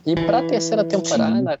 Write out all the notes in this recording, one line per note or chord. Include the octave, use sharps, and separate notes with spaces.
E3